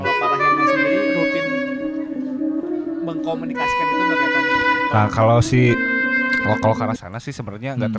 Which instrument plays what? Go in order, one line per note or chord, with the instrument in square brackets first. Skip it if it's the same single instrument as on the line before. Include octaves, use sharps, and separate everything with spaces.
[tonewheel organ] F#4 G#4 [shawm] B4
[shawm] D#5
[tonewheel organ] F#4 G#4
[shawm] D5
[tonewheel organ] C#4 D#4
[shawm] D5
C#5
C5
C#5
[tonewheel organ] C4 D4
C#4 D#4
C4 D4
C#4 D#4
D#4 F4
D4 E4
C#4 D#4
B3 C#4
[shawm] B4
[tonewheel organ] D4
C#4 D#4
C4 D4
D#4
E4
C#4 D#4
[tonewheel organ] A#3 C4 [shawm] C5
[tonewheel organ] B3 C#4
A#3 C4
A3 B3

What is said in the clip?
Kalau para Hena sendiri rutin mengkomunikasikan itu nggak kayak tadi gitu. Nah kalau si kalau kalau ke arah sana sih sebenarnya nggak Hmm.